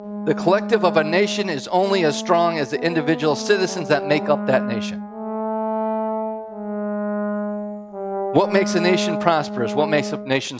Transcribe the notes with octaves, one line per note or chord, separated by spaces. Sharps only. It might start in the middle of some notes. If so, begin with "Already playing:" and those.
Already playing: G#3
A3
B3
A3
G3
G#3
A3
G#3
G3
G#3
G#3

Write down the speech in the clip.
the collective of a nation is only as strong as the individual citizens that make up that nation. What makes a nation prosperous? What makes a nation